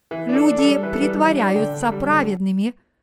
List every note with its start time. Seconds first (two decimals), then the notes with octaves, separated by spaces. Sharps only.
0.11 E3
0.29 D4
0.35 A4
0.47 D4
0.59 A4
0.65 G3
0.83 E3 B4
0.93 A4
1.01 G3 B4
1.19 E3
1.37 D4
1.55 D3 G5
1.73 D3
1.92 G3
2.10 D3